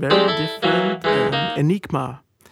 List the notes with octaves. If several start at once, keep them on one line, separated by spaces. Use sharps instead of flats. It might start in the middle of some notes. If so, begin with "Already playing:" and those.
G#3 C4 D#4 G4 D5
E4 A4
E3 F#3 A#3
E3 G#3 D#4
A#3 D#4